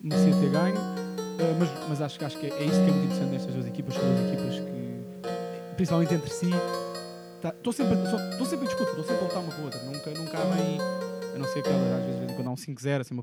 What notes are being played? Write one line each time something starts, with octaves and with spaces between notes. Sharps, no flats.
F#2 D#3 F#3 D#5
C#5
C5
F#4
A#4
A4
A#2 F3 A#4
F#4
D#4
F4
D#4
D#4
C#4
D#4
F#2 D#3 F#3 C#4
C#4
C4
C4
F#2 C#3 F3 C#4
D#4
D#4
A#2 F3
C#4
F#4
A4
A#4
A#4
A#2 F3 C5
C5
C#5
D#5
A#2 F#3
F#5
F5
D#5
C#5
C5
C5
A#4
A2 F3 C5
D#5
F5
D#5
D#5
D#5
D#4
A2 F#3 F4
F#4
A4
C5
A#4
A#4
C5
F#2 D#3 F#3 A#5
A5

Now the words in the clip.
merecia ter ganho. eh, mas, mas acho, que- acho que é, é isto que é muito interessante nestas duas equipas. São duas equipas que, principalmente entre si, tá- estão sempre, são- estão sempre em disputa, estão sempre a lutar uma com a outra. Nunca, nunca há bem, a não ser aquelas, às vezes, de vez em quando há um 5-0, assim, uma